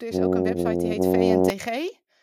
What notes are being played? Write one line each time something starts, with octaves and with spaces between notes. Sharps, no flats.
F#2
F2
F#2